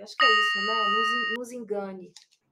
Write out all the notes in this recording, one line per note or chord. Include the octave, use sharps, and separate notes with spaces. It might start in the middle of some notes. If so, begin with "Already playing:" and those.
D#6 A#6 F7